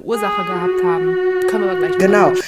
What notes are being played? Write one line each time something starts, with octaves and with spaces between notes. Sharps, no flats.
G#4
F#4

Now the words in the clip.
Ursache gehabt haben. Können wir aber gleich noch Genau,